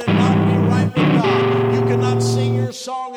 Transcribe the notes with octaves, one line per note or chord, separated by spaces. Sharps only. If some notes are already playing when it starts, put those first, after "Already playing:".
G#2 E3 G3
D3 D#3 F#3 C4
A#2 G4 G#4